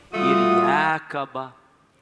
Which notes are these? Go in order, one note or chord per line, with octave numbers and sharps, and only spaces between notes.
G3 A3 F4 F#4 D#6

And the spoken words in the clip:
ir Jēkaba